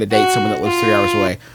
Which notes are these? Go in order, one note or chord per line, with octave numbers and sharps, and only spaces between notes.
F#4
F4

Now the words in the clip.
to date someone that lives three hours away,